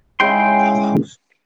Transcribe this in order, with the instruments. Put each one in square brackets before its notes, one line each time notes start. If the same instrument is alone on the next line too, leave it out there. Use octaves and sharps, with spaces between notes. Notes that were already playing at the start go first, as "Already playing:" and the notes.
[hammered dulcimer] C#3 G#3 E4 [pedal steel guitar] G5 C6